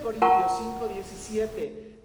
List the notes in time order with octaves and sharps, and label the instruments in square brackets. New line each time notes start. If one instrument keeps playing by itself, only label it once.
[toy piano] F4 A#4 F#5 A5 A#5 C#6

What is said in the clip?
Corintios 5, 17,